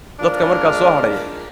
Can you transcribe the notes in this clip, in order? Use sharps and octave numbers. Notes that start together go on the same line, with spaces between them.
G#3 D4 F4 A#4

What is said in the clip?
dadka markaa soo hadhaya